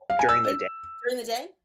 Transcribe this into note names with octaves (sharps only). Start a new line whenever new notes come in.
F5
G#5
E6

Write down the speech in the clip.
during the In- day. During the day?